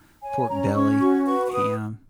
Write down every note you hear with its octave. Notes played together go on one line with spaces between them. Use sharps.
C#5 G#5
C#4 A#5
C#4 C#6
F#4 C#6
B4 C#6
C#6
B4 D#6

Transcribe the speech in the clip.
pork belly, ham.